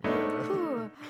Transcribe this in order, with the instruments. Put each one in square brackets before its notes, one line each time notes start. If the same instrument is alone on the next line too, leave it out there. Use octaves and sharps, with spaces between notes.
[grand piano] A3 B3 D4 D#4 C#5